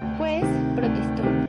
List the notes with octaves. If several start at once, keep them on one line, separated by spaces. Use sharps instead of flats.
D2
C3 D#3
D2
C3 D#3